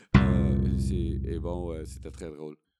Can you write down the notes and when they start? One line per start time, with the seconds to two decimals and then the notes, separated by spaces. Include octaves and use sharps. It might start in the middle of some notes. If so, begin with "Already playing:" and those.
0.14 C2 F2 A#2